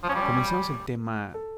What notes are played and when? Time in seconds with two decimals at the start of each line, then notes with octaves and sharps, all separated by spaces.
0.03 F3
0.09 C#4
0.14 G3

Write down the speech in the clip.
comencemos el tema